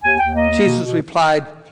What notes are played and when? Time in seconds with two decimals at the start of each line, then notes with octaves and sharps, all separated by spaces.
0.04 D#2 G#5
0.19 D#2 G5
0.34 A#3 D#5
0.49 A#3
0.65 B2
0.80 B2